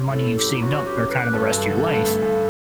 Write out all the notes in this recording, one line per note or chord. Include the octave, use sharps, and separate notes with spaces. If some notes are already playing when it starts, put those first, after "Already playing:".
Already playing: C#4
A2
A4
A2
G4
F#3
E4
C#4 F#4
C#4
G4
F#3
B4
C#4
G2 A4
G2
D3
G2
A3
G2